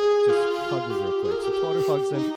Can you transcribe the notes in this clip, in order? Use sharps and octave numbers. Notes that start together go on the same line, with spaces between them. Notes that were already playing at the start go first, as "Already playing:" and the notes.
Already playing: G#4
F4
G4
G#4
A#4
G4
G4
D#4